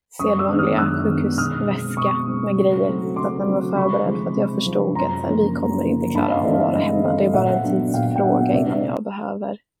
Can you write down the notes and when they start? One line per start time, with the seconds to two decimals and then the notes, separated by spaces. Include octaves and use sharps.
0.19 F#2 C#6 D#6
0.38 D6 E6
0.49 D#3 G#3 B3 D4
0.59 D#6 F6
0.78 F#2 E6 F#6
1.08 D#3 G#3 B3 D4
1.38 B2 D#6 F6
1.68 G#3 C4
1.97 B2 C#6 D#6
2.27 G#3 C4
2.57 C#3
2.87 F#3 A3 C4
3.16 C#3 C6 D6
3.47 F#3 A3 C4
3.76 C3 B5 C#6
4.06 F3 G#3 C4
4.36 C3
4.65 F3 G#3 C4
4.95 F#2 A#5 C6
5.26 C#3 F3 A#3
5.55 F#2
5.85 C#3 F3 A#3
6.14 G2 A5 B5
6.29 D#5 F5
6.44 E3 A3 C4 D5 E5
6.55 F5
6.60 D5 E5
6.74 G2 D#5 F5
7.04 E3 A3 C4 D#5 F5
7.34 A#2 E5 F#5
7.63 F#3 B3 D4
7.94 A#2 F5 G5
8.16 G5
8.23 F#3 B3 D4 E5 F#5
8.53 C3 D5 E5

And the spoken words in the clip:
sedvanliga sjukhusväska med grejer så att den var förberedd för att jag förstod att här, vi kommer inte klara av att vara hemma. Det är bara en tidsfråga innan jag behöver